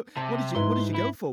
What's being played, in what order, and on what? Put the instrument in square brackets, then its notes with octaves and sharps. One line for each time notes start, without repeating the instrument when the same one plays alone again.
[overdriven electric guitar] C3 [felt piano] A5
[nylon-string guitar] G#2 [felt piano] D#4 E4 B4 [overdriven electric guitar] C6
[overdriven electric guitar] E4